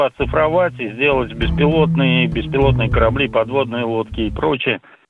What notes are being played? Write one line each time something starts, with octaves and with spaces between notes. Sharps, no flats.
B2
D#3
E3
E3
D#3
B2
A2
F#2
G#2